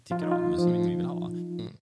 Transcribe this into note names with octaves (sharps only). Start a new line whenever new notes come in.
F3 F4
D#4
F4
F3